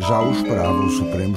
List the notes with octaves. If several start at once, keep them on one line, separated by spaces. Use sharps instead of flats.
D5 E5 A#5 B5 D#6 E6
G3 G#3 D#4
A3 G#4 C5 D5
C4 D4 G#4 C6
C4
D5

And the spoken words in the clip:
já o esperava o supremo